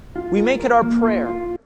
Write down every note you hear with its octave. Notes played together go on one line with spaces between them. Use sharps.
F4
A#4
A#4
A#3
F4
F4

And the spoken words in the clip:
We make it our prayer,